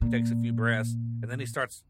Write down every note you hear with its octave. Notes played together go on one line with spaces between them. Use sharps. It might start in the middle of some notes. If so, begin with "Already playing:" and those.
A#2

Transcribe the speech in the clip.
He takes a few breaths, and then he starts